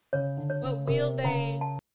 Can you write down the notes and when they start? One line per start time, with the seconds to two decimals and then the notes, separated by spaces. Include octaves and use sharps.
0.13 C#3 C#5
0.37 D3
0.50 C#5
0.63 C#3
0.88 C3 A#4
1.24 C#3 A#5
1.61 A5